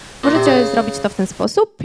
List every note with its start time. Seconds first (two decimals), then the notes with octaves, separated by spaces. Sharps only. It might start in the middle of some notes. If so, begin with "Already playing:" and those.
0.24 A#2
0.35 C3
0.46 C#3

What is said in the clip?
Możecie zrobić to w ten sposób.